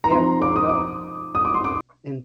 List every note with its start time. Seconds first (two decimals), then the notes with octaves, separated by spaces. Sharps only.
0.04 A#5
0.11 F3 C4 D#4 C6
0.42 D6
0.56 D#6
0.69 D6
1.35 D#6
1.45 D6
1.54 C6
1.64 D6